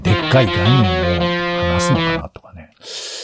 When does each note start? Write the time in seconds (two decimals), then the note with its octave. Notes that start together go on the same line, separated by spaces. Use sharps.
0.06 F#3
0.10 F3
0.19 E3
0.22 D#3
0.34 F3
0.47 F3
0.65 F#3
0.84 F#3
1.03 F3
1.21 F3
1.95 E3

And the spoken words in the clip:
でっかい概念を話すのかなとかね。